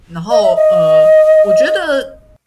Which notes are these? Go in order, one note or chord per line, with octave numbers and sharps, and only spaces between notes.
D#5
E5
D#5